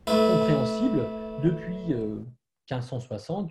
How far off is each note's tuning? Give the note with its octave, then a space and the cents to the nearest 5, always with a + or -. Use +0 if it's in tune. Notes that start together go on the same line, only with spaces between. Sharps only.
A3 +0 E4 -25 B4 +0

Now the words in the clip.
compréhensible depuis 1560